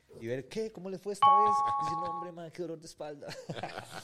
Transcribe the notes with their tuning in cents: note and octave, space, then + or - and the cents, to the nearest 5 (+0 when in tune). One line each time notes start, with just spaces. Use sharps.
G#5 +0 C#6 -5